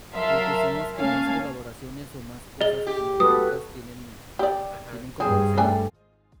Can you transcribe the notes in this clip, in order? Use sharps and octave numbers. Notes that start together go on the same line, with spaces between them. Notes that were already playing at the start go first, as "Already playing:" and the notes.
F#3 A#4 E5 F5 A5 C6
A#3 C#4 F5 G#5 A5
G#4 D#5 G7
G4
F#4 A4 B4 D#6
G4 D5
G2 C4 G#4
A3 D4 G5 G#5